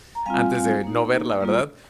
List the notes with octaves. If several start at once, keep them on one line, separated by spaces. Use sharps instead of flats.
A#5
G3 C4 F4 F5 G#5
A#3 D#4
G3 A#3 F4